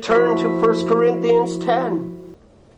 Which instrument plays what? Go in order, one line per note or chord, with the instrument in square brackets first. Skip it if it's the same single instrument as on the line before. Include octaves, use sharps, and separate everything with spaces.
[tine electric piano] F3 E4 F#4 B6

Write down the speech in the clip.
turn to 1 Corinthians 10,